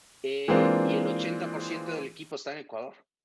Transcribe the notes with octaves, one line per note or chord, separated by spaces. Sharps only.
E3 G#3 A#3 C4 D4 F4